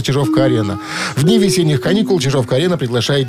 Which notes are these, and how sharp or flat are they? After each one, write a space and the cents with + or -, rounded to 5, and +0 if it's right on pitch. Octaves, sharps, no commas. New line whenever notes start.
D#4 +15
F#4 +0
B3 +40